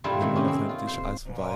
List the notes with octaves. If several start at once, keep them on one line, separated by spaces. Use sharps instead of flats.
G2 A#2 G3 D4 E4 F4
C3 D#3
C#4 D#4 E4
C4
F4
C5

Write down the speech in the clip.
Wenn du nur noch könntest, eins von beiden.